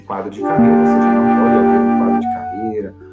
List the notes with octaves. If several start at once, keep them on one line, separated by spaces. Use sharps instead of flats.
D4 F4 G4
A#3
F#5